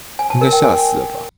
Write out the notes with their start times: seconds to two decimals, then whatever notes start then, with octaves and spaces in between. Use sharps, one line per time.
0.19 G#5
0.30 A5
0.41 A#4
0.52 G5
0.64 G#5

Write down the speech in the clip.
应该吓死了吧？